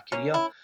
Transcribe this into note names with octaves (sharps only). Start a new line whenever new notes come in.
A#3 C#4
E4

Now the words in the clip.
career.